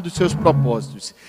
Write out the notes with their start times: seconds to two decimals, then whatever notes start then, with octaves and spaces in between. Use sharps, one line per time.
0.17 D#3
0.24 G#3
0.31 D3
0.38 A3
0.45 C#3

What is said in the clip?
dos seus propósitos.